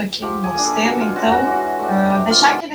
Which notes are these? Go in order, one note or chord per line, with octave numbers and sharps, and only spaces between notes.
F3 G4
G#4
A#3 D4
A4
B2 F#4
F4
G#3 C#4 F#4
F#4
E3
A3 D4
C3 G4
F4
D#3 G#3 B3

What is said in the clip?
aqui no nosso tema, então, uh, deixar aquele